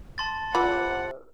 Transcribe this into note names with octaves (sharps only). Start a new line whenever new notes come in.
A5 C6 A6
E3 F4 F#5 B5 D6